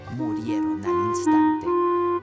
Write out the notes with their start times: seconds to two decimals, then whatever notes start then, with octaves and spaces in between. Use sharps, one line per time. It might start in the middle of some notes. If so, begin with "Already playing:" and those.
0.19 D#4
0.46 D#4
0.86 F4
1.26 D#4
1.66 F4